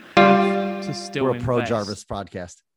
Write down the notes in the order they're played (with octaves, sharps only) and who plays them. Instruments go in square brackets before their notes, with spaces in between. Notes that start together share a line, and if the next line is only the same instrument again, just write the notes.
[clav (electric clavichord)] G3 F4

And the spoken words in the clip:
have to still. We're a pro. Jarvis podcast.